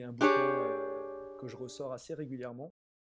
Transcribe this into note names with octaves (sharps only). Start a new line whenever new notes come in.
D4 G4 G#4 C#5